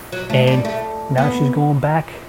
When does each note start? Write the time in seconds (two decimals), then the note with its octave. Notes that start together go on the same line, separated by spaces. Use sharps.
0.12 F#3
0.30 A3
0.47 G3
0.65 A3
1.18 B3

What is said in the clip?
And now she's going back